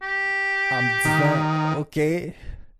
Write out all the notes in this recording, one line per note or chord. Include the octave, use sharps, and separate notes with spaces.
G4
D#3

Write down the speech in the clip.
En me disant OK.